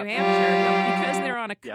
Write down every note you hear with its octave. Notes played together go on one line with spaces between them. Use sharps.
F#3 G3 F4 G4